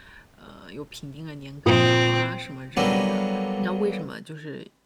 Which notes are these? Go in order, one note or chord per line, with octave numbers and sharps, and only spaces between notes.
A#2 F3 C4 D#6
D3 F#3 G3 A#3 B3 D4